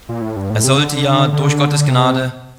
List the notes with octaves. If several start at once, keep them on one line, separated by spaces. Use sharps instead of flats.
A#2
A2
G2
A2
C3
D3
D3
C3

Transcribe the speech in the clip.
Er sollte ja durch Gottes Gnade